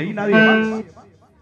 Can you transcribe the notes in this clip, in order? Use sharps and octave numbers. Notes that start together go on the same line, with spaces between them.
A3